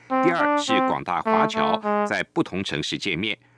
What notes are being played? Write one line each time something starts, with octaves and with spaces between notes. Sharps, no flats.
C4
D4
C4
A3
A3
G#3